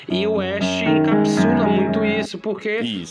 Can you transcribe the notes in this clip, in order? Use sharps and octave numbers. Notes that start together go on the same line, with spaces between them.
F#2
F#2
F#2
D#3
G#3
F#2
G#3
F#2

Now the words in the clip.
e o Ash encapsula muito isso, porque, Isso.